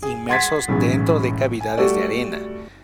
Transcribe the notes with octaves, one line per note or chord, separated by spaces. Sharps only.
G#4
F#5 C6 G#6 A6 B6
B1 A2 C#3 E3 F#3 G#3
G#5
G3 A3 F#4 G4 A4 D5